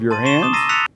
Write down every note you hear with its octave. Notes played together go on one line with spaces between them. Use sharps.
A5 C6 A6 D#7
C6 C#6 C7 E7 G7
D6 D#6 E7
A#5 E6 A6 A#6 C7 D#7
E6 F#6 A6 B6 C#7 F7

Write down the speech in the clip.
your hands?